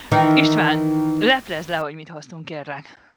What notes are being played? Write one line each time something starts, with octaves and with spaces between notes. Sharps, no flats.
D#3 E3 D#4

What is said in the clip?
István, leplez le, hogy mit hoztunk, kérlek.